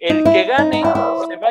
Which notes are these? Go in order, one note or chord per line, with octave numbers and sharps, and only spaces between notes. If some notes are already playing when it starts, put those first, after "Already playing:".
D#4
E4
D#4
D#4
E4
E4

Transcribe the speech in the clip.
el que gane se va